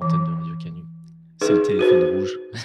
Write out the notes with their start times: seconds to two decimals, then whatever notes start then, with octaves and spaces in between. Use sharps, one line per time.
0.02 E3
1.41 D#4 G#4 B4
1.79 F#4 B4 C5